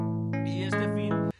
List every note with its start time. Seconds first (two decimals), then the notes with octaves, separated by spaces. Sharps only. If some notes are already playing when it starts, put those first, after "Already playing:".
Already playing: A2 E3
0.33 C#4
0.72 G#3
1.11 E3